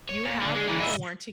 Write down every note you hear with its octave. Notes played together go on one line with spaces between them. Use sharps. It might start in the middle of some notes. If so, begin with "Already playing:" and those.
C#5
A#2
D3 D5
G#3
A#2 E3
D#5 E5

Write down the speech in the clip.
You have a warranty.